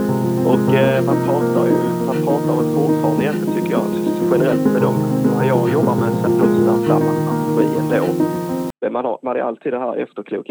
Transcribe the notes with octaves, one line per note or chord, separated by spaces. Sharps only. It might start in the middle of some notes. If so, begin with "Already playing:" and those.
Already playing: F3 G#3 C4
C3
F3
C4
G#3
C3
A#3
F3
D#4
F3
A#3
F3
D#4
F3
A#3
D#3
D#4
D#3
A#3
D#3
D#4
D#3
G#3
F3
D#4
F3
G#3
F3
D#4
F3
D#3
C4
G#3
C3
D#3
C4
G#3
C3
F3
A#2
G#3
A#2
F3
A#2
G#3
A#2
A#3
D#3
D#4
D#3
A#3
D#3
D#4
D#3
C4
F3
D#4
F3
C4